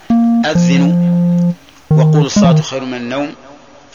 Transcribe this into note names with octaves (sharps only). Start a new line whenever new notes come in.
A#3
F3
D#3
G#3
F3
D#3